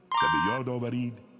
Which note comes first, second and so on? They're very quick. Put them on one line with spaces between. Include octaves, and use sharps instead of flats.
C6 A#5 D6 G6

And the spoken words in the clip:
و به یاد آورید